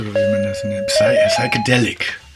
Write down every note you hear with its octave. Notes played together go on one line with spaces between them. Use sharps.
C#5
D#5
C#5
D#5
E5
G#5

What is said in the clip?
oder wie man das nennt. Psy äh, Psychedelic